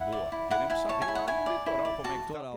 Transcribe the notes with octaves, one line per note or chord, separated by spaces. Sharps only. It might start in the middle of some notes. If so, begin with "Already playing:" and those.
Already playing: E4 F#5
D5
E4
E4 F#5
E4 G#5
C#5 A5
G#5
E4
F#5
E4 G#5
D5
E4
D5
F#4 A5